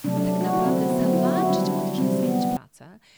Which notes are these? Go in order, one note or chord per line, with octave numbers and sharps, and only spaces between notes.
C3 F#3 A3 D4
D4
F#4
D3 A3 E4
C4
C4
B3
D3 F#3 A3 C4
E4
F#4
E4
D3 G3 D4
C3 E3 G3 C4
B3